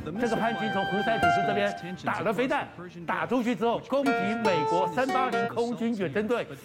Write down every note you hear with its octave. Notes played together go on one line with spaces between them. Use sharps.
G5
F5
A#3
A4
F#4
A#3